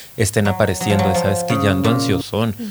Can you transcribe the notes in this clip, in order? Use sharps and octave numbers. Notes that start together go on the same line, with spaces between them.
F#3
F#3
F3
F#3
F3
C#3
A#2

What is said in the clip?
estén apareciendo, sabes que ya ando ansiosón,